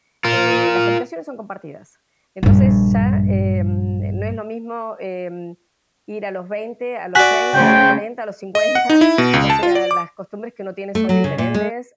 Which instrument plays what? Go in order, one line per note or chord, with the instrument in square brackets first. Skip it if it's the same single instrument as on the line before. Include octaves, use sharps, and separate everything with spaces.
[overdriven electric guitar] F4 A#4
[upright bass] A#1 G2
[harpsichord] F#4 D5 [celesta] G#5 F#6 B6
[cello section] C#3 A3 [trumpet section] C5 G5
[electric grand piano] D#5
F#5
D#4
E4
B2
C#2
A5
F4
D5
D6
[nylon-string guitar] A3
F#3
C#3
A#2
G#3